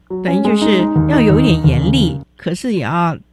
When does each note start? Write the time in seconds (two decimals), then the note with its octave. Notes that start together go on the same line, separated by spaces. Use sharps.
0.10 F#3
0.27 C#4
0.45 G#3
0.62 D#4
0.79 D#4
0.96 D#2
1.13 D#4
1.30 D#2
1.48 D#2
1.64 D#2
1.81 C#3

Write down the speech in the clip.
等于就是要有一点严厉，可是也要